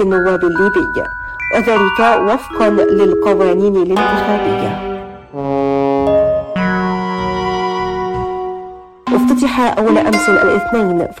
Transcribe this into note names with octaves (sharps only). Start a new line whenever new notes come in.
F6 F#6 G#6
B5 F#6 G6
G6
B6 D7
A#5 B5 C#6 D6 F#6 F7
G#5 C#6 F6 G6 D#7
E4 G#4
G3 G#3 B3
C#3
D#5
F#3 F#4 A#4 B5
B3 C6
D#4
F4 F5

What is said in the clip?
النواب الليبي وذلك وفقا للقوانين الانتخابية. افتتح أول أمس الاثنين في